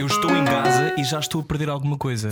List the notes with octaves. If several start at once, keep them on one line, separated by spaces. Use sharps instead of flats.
G#3
C#4
A#2
F#4